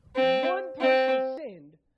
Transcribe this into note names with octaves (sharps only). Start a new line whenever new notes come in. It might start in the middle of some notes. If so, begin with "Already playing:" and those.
C4
C4